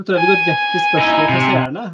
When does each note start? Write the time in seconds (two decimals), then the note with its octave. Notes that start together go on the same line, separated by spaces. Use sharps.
0.15 G#5
0.98 D#4 E4
1.29 C3